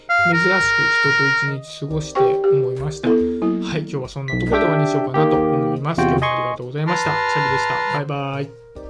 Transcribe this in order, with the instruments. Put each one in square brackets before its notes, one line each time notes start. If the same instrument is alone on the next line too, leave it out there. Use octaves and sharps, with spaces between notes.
[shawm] F5
A#4
[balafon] G4 C5 G5 C#6
G4
B3 E4 A4
F#3 A#3 E4
[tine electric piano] B1 B6
D4 G4 E5 G5
D#3 A#3 G4
E2 C3 F4 F#4 G5
D#5 G#5 C6 C#6
[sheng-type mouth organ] B4 A5 A#5 C6 F6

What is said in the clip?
日珍しく人と一日過ごして思いました。はい今日はそんなところで終わりにしようかなと思います。今日もありがとうございました。シャビでした。バイバイ。